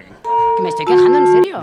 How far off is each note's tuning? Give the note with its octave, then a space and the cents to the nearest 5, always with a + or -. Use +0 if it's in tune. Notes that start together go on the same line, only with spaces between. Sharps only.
A4 +45 A#5 +20
F#4 -35 A5 +0 E6 +0